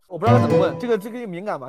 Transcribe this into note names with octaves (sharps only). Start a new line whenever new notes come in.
A#2
D3
E3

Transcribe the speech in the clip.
我不知道该怎么问，这个这个敏感吧？